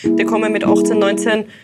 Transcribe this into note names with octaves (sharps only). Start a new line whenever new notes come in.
G3 A#3 E4 G#4
G3 A#3 E4 G#4